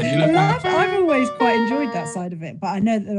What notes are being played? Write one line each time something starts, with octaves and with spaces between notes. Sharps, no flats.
E5
F5
F#4
D5
A#4
A#3